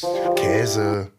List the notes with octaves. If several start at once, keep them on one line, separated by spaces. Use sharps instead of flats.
F3
G3
F3
G3
E4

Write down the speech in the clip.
Käse.